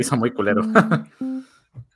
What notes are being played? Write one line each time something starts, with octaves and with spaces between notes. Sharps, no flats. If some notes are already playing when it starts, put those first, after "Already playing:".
Already playing: C4
A3
C4